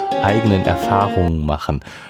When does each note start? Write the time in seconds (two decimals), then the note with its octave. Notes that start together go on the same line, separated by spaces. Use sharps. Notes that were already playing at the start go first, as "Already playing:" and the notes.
Already playing: G4
0.11 C#4
0.28 C#5
0.46 C#4
0.65 F4
0.83 A#3
1.01 A#3